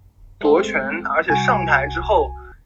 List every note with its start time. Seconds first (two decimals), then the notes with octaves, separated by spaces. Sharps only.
0.41 G#3 A3 C4
1.30 C2 F#4 G#5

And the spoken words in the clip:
夺权，而且上台之后，